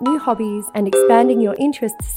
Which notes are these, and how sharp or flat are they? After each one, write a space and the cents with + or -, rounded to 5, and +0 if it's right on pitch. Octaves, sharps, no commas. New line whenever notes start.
B5 +0 E6 +0
G4 +25 C5 -20